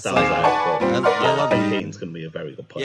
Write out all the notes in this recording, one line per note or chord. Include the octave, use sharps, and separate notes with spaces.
D#2 C4 G#4 F5 D6 E7
B4 D5 F#5 G#5 A5 C#6
A#2 G3 C4
A#4 B4 D5 F#5 C6 F6
A4 D#5 A#5
G3 D#4